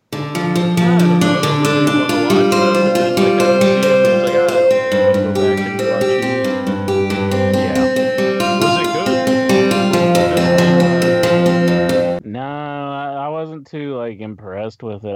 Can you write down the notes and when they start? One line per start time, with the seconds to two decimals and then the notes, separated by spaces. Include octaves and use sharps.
0.13 D3
0.35 F3
0.56 F3
0.77 F3
0.99 D3
1.21 D4
1.43 D3
1.65 D4
1.87 D4
2.09 F4
2.30 G3
2.52 C5
2.75 F4
2.95 F4
3.17 G3
3.40 C5
3.61 G3
3.83 C5
4.05 F4
4.27 C5
4.48 C5
4.71 C4
4.92 G2
5.14 G2
5.35 G4
5.57 G3
5.79 C4
6.01 G4
6.22 C4
6.44 G2
6.67 G2
6.88 G4
7.10 G2
7.31 C4
7.53 C4
7.75 C4
7.96 C4
8.18 G3
8.40 F4
8.61 F4
8.84 F4
9.06 C4
9.27 C4
9.49 G3
9.71 F4
9.93 F3
10.15 F2
10.37 C4
10.58 F3
10.80 C4
11.02 F2
11.23 F3
11.46 C4
11.68 F2
11.89 F2